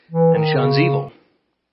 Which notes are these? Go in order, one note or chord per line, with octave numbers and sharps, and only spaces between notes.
E3
D#3
C#3